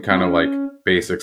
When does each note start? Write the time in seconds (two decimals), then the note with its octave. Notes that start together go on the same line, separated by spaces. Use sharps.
0.11 C4
0.17 F4
0.24 C#4